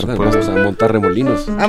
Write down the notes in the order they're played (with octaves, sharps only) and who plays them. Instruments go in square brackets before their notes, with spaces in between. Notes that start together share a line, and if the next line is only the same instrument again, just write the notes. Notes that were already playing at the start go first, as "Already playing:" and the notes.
[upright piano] D4
[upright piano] E4 [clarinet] A4
[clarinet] B4
A4
A4
[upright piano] C#4
D4
G#3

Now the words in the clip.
supuesto. Vamos a montar remolinos. A